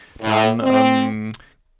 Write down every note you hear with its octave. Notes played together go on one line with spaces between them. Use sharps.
A2
C4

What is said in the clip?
Dann ähm,